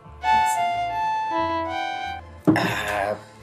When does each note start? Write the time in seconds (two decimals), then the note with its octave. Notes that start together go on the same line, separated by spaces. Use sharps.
0.23 F#5 A5
0.56 F5
0.91 A5
1.31 E4
1.66 F#5 G5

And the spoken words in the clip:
pues sí. Ah,